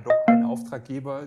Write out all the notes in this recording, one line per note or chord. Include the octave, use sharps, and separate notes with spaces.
D#5
A#3 F5